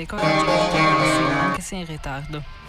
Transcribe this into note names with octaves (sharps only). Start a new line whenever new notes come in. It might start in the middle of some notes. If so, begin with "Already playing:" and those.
G#3
D#3 G3
F3 G#3
D#3 G3
C3 D#3
C#3